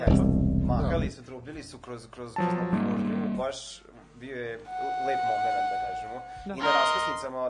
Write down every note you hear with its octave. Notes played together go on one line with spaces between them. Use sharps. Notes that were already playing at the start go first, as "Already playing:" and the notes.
E1 C2
F3 F#3 A5
G#2 G3 A#3
F#5
A#4 D#5 C6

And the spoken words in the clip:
jeste. lepo. Mahali Da. su, trubili su kroz, kroz, kroz vožnju, baš bio je lep moment, da kažemo. Da. I na raskrsnicama